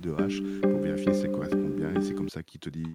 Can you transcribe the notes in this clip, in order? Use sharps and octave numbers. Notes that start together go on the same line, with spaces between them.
G3 D4 G4
G3 D4 G4 C5
G3 D4 G4 C5
G3 D4 G4
G3 D4 G4